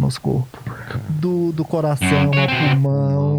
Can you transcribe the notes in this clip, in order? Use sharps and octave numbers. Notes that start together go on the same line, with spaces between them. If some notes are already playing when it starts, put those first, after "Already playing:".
F#2
F#4 C#5
B2 C4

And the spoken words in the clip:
nosso corpo, do, do coração ao pulmão,